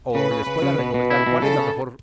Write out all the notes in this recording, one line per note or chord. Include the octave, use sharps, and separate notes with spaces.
C#3 B4
C#3
C#3
C#3
B2
B2
E4
B2
C#3 A4
C#3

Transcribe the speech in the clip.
o les pueda recomendar cuál es la mejor